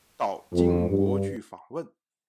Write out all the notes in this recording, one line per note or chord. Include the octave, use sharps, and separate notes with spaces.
F2
G2